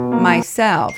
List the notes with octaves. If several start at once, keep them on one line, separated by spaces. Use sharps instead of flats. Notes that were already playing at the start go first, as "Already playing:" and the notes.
Already playing: B2
A#3